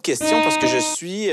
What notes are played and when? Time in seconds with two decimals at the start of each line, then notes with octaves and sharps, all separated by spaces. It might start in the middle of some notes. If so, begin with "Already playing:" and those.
0.23 D#4